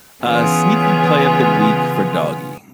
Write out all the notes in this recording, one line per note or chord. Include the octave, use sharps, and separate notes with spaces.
C#3 E3 B3 F4 G#4